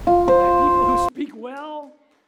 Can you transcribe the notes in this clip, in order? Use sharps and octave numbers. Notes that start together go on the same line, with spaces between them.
F4
C5